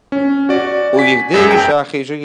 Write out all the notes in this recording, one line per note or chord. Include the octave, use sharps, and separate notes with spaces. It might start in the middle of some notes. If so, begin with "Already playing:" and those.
C#4
F#4 D5
G#5 B6
F#2 G#3
G5